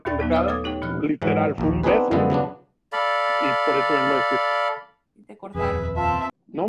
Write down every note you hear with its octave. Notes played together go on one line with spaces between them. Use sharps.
D#2 A#2 D5 G5 A6
F#3 B3 D#4
B4 C#5 D#5 F5 D#6 F6
A3 A4 D6 D#6 G#6
D#4 G4 C#5 G5
A#2 F3 F6 F#6
G#2 E3 F#3
A#1 D#2
B3 C4 D4 D#4 G#4 B4
F#2 D3 F3 G#3 B3 E4
C#3 F#3 B3 D4
A4 D5 F5 B5
D#1 F2 G#4 B4 E5
C4 F4 E5 A5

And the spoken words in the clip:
pendejada, literal, fue un beso y por eso vengo a decírtelo. ¿Y te cortaron? No,